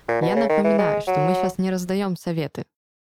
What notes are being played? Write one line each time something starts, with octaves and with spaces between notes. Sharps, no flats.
A#2
B2
C#3
D#3
E3
G#3
F#3